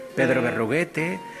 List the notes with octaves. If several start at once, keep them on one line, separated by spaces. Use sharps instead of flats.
E3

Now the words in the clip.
Pedro Berruguete,